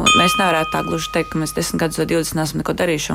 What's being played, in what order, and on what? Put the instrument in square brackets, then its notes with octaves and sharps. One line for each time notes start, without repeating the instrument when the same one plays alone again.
[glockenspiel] D#6 D#7 G7